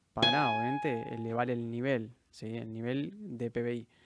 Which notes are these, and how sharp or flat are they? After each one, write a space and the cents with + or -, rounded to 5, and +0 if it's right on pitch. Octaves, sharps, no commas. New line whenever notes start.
G#5 +10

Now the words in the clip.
para, obviamente, elevar el nivel, ¿sí? el nivel de PBI.